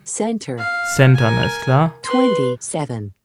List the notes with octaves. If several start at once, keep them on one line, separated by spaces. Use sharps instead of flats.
F5
A#4 G#5
B4 C6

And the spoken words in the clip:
Center Center, na ist klar. 27.